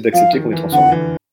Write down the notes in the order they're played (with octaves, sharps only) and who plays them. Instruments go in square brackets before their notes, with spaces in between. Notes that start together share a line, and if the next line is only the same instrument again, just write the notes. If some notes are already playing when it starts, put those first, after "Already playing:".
[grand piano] F3 [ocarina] F5
[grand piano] D#3
E3
[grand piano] D3 [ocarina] F#5
[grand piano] E3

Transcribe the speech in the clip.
d'accepter qu'on est transformé